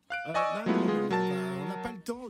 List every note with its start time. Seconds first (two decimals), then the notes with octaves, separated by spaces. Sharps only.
0.10 F5 F#6 D7
0.34 D5 D#5 G#5 C#6 E6
0.66 F#3 G#3 A3 B3 E4 F4
0.88 G#3 B3 F4 G#4
1.11 F#3 A#4 A5 A6